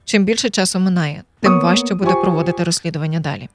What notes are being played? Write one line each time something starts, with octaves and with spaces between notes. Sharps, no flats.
A#3 B3 C#5 C#6 D#6
F4 G4 C5 G#5 C#6